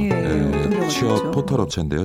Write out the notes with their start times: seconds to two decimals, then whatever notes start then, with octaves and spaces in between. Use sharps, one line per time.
0.11 B2 A4
0.32 G#3
0.53 A3 G#4
0.71 F3 G#4
0.81 F#4
0.95 C#4
1.09 B4
1.16 F3
1.38 D2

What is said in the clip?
예, 예. 어떤 경우가 취업 포털 업체인데요.